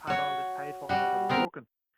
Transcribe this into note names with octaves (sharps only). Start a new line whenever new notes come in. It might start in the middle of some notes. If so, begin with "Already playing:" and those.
F#4 C#5
G3 F#4
B3 C4 A#4